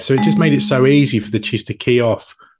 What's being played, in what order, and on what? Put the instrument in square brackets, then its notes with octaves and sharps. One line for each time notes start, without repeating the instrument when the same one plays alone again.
[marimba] G#3